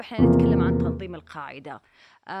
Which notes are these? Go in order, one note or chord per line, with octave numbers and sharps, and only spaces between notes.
E2 C3 F3 A#3